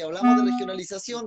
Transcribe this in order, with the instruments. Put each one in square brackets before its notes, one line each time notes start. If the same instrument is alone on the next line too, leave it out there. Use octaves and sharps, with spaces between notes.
[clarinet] B3